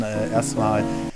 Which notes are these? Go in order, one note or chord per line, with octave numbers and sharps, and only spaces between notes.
E3 B3 D#4
C#3
D#2 C#4 E4
E3 A#3